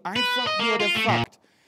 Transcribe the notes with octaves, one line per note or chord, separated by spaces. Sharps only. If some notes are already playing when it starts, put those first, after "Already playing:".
B4
D#5
A#3
F4
A3
A#2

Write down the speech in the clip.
einfach nur der Fakt.